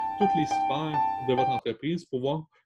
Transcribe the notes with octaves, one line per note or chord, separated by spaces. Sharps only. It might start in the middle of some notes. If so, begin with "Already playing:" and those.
Already playing: G5 A5
G5
G5
A5
G5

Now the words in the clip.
toutes les sphères de votre entreprise pour voir